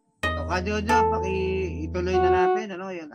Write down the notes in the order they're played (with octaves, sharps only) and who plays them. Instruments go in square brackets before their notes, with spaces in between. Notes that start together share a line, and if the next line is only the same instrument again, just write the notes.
[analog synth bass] E2 [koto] D#5
[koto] A4
[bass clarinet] F#4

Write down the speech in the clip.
So, Kajojo, paki ituloy na natin. Ano, yun?